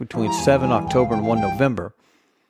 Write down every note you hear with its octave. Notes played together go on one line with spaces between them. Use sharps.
F3 G#3 E4 G4
A#5
E2 G#5
E3 G3 G#5
C#2 G5
F5
C3 E3 G5
F5
C2 G5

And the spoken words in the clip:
between 7 October and 1 November.